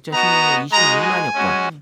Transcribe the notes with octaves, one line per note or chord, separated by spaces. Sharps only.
B3 D#4 F#4 A#5
G#3 D#4 F#4 A#5
G#5
G#3 C#4 F#4